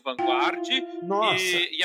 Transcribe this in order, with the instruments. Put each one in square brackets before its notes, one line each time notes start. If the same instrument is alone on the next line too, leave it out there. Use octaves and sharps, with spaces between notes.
[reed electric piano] E4 [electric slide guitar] F4 [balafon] G5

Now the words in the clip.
Vanguard e, e,